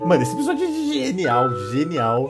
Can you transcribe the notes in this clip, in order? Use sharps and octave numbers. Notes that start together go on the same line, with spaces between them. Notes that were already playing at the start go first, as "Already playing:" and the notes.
Already playing: D#4 A4 C#5 A5
F#6
F#4 B4 E6
E6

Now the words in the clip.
Mano, esse episódio é genial, genial.